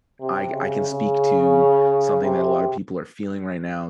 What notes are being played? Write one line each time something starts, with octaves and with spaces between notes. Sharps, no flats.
C3
C#3
C#3
C3